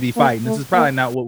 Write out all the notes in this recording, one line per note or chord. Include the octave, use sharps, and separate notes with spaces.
A#3
A3
A#3